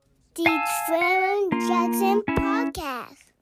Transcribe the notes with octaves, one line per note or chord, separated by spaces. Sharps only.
F5 G#5 A5 E6
F#5
A#3 F4
C#4 E4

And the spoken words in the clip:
what I'm saying? The Trevor Jackson Podcast.